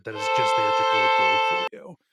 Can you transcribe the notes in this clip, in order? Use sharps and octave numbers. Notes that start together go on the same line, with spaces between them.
A4 C5